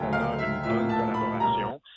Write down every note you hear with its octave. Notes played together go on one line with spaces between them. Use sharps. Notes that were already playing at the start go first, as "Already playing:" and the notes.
Already playing: D2 C#3 F#3 A3 G5
F5
E5
A#1 A2 F3 A#3 E5
A5
B5
B1 A#2 G3 A#3 A#5